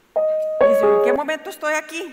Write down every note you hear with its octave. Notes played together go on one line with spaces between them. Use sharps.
D#5
C#5
G#4